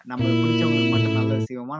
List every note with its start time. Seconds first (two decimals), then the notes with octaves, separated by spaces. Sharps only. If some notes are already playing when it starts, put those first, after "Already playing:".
0.19 A#2 E4
0.94 A2